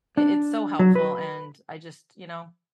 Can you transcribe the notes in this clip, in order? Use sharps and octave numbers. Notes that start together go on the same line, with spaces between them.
D4
F#3
B4